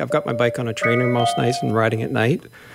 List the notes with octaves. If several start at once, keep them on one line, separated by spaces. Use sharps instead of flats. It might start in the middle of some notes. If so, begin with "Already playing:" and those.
D5
D5 D#5 D#6 F#6 B6 C#7
F5 F#5 G7